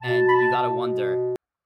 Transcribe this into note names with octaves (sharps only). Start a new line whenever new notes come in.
B2 A5
B5
A5
B2